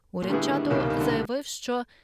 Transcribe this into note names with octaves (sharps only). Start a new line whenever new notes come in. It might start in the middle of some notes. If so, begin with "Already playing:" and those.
A#2
A2 D3 G3 B3 E4 G#4
D#3
C2 B2 D#3 G3 A#3
C#3
D#3
D3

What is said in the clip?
Уряд Чаду заявив, що